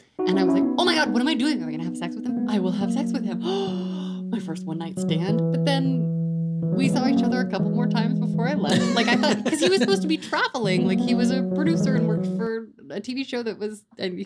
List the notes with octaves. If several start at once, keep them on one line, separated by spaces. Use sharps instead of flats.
D#4 F#4
C#4 E4
F#4
C#4 E4
B3 D#4
B3 D#4
A#3
G#3 B3
G#3
F#3 A#3
F#3
F#3
E3
E3
E3
E3
F#3
E3 G#3
G#3 B3
A#3 C#4
F#3 A#3
F#3
F#3
E3 G#3
E3
F#3
G#3
F#3 A#3
G#3 B3
G#3 B3
G#3 B3
F#3
E3 G#3
B3
F#3 A#3
B3
F#3 A#3
F#3
F#3
E3 G#3
F#3
E3 G#3
E3
F#3